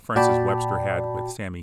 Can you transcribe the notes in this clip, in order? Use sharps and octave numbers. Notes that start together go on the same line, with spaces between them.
A#2 F#4 D5 G5 A5 B5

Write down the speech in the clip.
Francis Webster had with Sammy